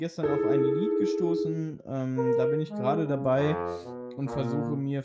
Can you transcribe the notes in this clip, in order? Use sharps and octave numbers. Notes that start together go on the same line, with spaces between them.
D#4 E4 G#4 A4
A#4
G#3
C#3
F2
B2
A#2